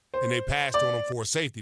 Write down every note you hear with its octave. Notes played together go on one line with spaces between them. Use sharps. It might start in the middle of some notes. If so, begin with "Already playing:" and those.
C5
D5